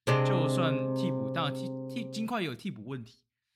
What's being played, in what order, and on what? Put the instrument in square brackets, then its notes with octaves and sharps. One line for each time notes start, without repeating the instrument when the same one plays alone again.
[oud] C3 G#3 D4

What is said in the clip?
就算替补，当然替替金块也有替补问题。